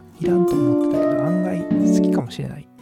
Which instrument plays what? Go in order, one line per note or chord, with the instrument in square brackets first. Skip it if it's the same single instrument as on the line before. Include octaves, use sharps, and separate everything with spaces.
[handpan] F4
D4
D#5 E5
F#3 A3 D4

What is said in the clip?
いらんと思ってたけど案外好きかもしれない。